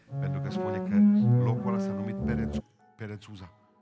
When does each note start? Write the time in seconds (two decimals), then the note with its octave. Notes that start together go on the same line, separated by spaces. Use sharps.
0.10 C#3
0.53 F#3
0.89 G#3
1.24 B2
1.61 G3
2.20 D2